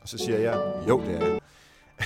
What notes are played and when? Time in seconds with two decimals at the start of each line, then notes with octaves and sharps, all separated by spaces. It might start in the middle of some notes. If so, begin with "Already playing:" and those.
0.19 G2 F#3 B3 F#4 A4
0.52 G2 F#3 B3 F#4 A4 D5
0.86 E2 D3 F#3 A3
1.21 D3 F#3 A3 A4